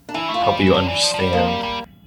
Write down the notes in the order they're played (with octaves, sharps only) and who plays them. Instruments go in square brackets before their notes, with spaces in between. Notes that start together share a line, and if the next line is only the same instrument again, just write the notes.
[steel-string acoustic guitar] D4
[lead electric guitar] E3 [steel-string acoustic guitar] E4
[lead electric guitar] A3
[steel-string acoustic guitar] F4
[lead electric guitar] G3
E3
[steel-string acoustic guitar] C4
[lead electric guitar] D3 [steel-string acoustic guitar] D4
[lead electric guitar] E3
F3
F3
G3
[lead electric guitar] F3 [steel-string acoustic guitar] A#3
[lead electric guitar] G3
G3